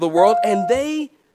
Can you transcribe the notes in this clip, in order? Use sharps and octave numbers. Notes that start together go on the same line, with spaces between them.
F5